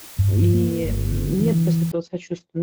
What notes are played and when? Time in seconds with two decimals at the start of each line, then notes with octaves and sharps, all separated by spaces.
0.19 G2
0.54 A#3
0.83 G1
1.12 D3
1.39 E3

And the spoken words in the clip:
и нет сейчас этого сочувствия.